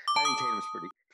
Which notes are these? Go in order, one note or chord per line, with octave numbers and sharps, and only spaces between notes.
D6
A5
D#6